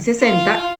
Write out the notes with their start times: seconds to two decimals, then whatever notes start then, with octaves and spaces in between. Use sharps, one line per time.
0.21 F4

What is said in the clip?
sesenta,